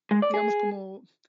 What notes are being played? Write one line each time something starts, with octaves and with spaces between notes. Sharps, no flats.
G#3
D5
G#4